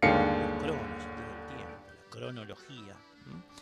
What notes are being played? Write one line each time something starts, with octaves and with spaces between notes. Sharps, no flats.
G1 D#2 D3 G#3 F5 C#7